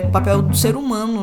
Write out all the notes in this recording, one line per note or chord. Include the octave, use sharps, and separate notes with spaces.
F#2 A3
F#2 B3
D3 C4
F#2 B3
B3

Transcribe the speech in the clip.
papel do ser humano,